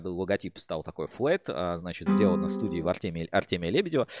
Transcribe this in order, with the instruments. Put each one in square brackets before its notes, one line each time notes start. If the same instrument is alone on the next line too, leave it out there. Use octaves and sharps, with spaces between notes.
[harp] G3 B3 C4 G#4 B4 D#6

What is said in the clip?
Логотип стал такой flat, значит, сделан на студии в Артемия, Артемия Лебедева.